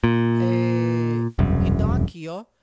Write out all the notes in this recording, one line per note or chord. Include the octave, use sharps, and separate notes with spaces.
A#2
E1 C2 F#2